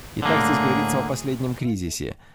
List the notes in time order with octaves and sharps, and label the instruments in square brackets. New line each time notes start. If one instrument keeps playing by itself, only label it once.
[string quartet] A2 G#4 [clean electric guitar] D3 A#3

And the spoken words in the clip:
Итак, здесь говорится о последнем кризисе.